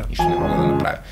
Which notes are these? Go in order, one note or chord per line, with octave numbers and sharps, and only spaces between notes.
F2 G#5
C#3 G#3
F2